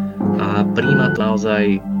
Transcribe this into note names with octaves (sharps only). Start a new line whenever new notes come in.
G#2 F3 G#3
D2 D3 F3 G#3 F#6